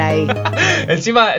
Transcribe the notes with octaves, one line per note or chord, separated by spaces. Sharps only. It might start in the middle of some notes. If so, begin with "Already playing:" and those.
Already playing: G#2
G#3 C#5
G#2 D#5
E5
D#3
D#5